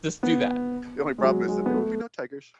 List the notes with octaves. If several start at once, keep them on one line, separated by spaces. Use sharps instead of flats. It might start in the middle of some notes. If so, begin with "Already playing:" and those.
B3
G#3
F#3
G#3
B3
A3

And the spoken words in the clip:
Just do that. The only problem is that there would be no tigers.